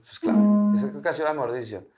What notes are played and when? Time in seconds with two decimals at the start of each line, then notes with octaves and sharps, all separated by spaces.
0.23 E4
0.28 A#3
0.33 G#3